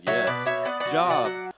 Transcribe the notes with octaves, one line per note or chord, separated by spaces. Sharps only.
F#3 C#5 E5
B2 B4 D5
B2 C#5 E5
B3 D5 F#5
F#3 D5 F#5
B2 D5 F#5
F#3 D5 F#5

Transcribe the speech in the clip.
Yes. Job,